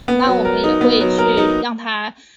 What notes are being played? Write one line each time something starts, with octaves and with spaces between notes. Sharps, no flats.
B3
F#3
A#4
D#4
B3
F#3
A#4
D#4